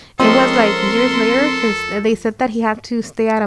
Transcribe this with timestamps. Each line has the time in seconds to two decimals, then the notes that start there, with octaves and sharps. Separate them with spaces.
0.20 F3 G#3 C4 C#4 A4 A#4 C6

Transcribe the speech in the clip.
it was like years later because they said that he had to stay at a